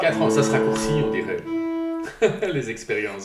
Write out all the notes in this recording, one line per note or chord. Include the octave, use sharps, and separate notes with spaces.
A2 D3
E4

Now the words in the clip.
4 ans, ça se raccourcit on dirait. les expériences.